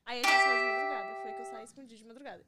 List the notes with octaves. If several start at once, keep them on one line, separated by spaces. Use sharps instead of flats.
G4 E5